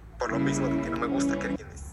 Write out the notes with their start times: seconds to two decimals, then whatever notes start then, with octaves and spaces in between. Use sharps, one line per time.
0.25 C#3 G3 A#3 E4
1.04 E3 G3 C#4